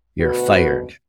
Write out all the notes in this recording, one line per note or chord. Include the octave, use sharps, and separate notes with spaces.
D2 B2 F#4 B4